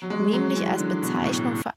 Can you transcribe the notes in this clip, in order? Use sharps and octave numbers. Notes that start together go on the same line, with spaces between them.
F#3
G#3
F#3
E3
D3
B2
A2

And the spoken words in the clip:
nämlich als Bezeichnung für